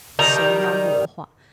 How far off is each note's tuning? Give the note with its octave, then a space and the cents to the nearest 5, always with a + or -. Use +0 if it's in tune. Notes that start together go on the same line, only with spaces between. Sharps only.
D#3 +0 G3 +0 A#5 +0